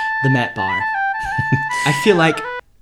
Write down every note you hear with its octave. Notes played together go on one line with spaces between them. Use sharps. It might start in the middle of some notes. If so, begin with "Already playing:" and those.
Already playing: A5
A5
B5
A5
G5
A5
G5
A5
B5
A5
G5
F5
A4
B4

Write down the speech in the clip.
the Met Bar. I feel like